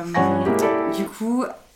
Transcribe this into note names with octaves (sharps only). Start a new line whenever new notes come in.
G2 C#4 F#5 G#5 C#6 A#6
G#3 A#3 E4 G4
E4 G4 A4 D5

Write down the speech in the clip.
du coup,